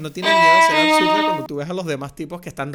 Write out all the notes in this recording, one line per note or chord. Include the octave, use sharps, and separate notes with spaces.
E4
D#4